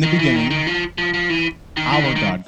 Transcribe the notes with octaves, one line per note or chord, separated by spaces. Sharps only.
D#3
E3
D#3
D#3
F3
F3
F3
E3
D#3
E3
D3
D#3
D#3